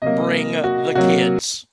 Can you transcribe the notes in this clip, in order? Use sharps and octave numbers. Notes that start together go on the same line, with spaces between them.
C3 F#3 A#3 D#5
F#4
C3 F#3 A#3 F#4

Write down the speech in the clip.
bring the kids.